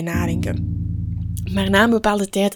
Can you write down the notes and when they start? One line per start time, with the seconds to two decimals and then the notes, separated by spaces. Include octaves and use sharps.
0.14 A1 F2 A#3 D4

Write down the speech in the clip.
nadenken. Maar na een bepaalde tijd